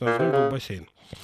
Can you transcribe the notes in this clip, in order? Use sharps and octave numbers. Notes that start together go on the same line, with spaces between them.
A#2
C3
C#3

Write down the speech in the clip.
у нас в доме был бассейн.